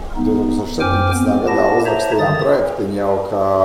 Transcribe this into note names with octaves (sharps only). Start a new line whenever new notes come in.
B3 D#4
F#2 C5 G5 G#5 D6 F6
B3 C4
E4 G4 A5 A#6
C5 C#5 E5 A5 A#5
D3 D#3 D#6 A6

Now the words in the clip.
2017. gadā uzrakstījām projektu jau, ka